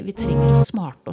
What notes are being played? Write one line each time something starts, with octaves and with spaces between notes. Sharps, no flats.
C#2 C#3 A#3